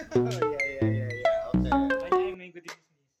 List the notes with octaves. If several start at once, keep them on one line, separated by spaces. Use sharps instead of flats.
B2
A4
C7
A2
B6
E5
B1
C#4
C5
F#4